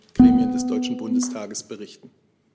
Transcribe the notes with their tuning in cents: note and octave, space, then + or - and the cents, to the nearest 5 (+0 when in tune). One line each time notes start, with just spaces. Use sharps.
B3 +25